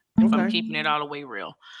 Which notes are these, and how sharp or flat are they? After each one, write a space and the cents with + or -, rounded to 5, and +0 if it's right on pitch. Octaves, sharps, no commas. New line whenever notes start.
A3 +20